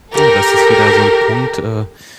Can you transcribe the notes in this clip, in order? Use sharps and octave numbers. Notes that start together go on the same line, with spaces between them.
G4 A4 A#4